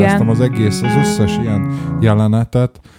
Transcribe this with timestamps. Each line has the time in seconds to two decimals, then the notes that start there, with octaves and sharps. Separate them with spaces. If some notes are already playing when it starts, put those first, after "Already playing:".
Already playing: E2
0.21 C#3
0.53 F#3
0.84 E2 G#3 G#4
1.15 E2
1.47 C#3
1.78 E2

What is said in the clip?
éreztem az egész, az összes ilyen jelenetet